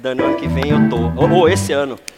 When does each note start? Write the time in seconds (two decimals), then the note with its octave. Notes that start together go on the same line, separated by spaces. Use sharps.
0.19 E4 B4 D5
0.45 E2
0.70 D3 A3 E4 G4
0.96 E2
1.21 D3 A3 E4 G4
1.46 G2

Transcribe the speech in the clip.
Dani, ano que vem eu tô. Ou, ou esse ano